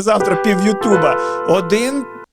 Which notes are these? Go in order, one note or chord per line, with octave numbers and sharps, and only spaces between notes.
G4 B4
F4 A4
B4
F4 A4